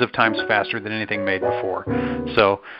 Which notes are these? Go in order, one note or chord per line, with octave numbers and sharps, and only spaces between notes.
D4 E4 C#5
F#4 F#6
C#5
F#4 B4 D5 D#5 G#5
D#2 C#3 A#3 B3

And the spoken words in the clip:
of times faster than anything made before. So